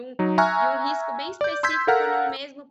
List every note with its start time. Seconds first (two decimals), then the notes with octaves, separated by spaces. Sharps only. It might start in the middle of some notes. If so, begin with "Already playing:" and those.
0.19 F#3 D#4
0.38 E5 G#5 A#5 C#6 F6 F#6
1.41 D5 G6
1.63 C6 E6 G6 G#6 B6
1.87 A4 A#4 F5 F#5 A#5 F6